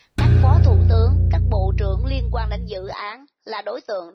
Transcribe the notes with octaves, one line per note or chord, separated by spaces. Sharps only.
A#1 F2